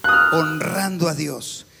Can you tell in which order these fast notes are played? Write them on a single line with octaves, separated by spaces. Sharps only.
F#6 D#6 F6